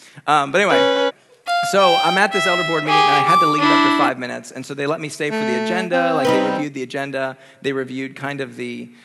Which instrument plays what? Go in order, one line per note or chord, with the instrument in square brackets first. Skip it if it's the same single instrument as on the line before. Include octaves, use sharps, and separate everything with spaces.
[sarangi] C#4 [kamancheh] B4
[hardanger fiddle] F5
G5
E5
G4 G#4
D6
D4 E4
[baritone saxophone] A3
C4
[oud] G3 D#4 B4